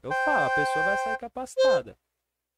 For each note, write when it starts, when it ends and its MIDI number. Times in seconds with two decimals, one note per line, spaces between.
0.10 1.15 72
0.10 1.15 79
1.57 1.76 72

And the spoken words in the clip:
Eu falo, a pessoa vai sair capacitada.